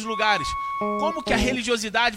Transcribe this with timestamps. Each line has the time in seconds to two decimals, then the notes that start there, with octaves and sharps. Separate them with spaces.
0.06 C#6
0.81 G#3
1.27 B2 G#3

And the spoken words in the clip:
os lugares. Como que a religiosidade